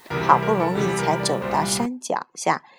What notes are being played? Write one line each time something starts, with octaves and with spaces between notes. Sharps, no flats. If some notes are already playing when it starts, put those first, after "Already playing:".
E2 C3 G3 A#4
C5
A#4
A4
E2 C3 G3 G4
A#4
D5
C2 A#2 G3 C5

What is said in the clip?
好不容易才走到山脚下。